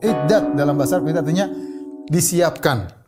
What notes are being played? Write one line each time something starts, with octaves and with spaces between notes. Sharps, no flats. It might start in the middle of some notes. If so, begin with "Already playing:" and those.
C#4 D4 F#4 B4 D#5 F#5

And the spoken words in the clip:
iddat dalam bahasa Arab artinya disiapkan.